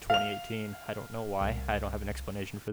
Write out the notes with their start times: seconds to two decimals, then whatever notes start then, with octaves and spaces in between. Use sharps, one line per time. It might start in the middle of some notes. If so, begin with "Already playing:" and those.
0.10 F5 F7
1.41 C2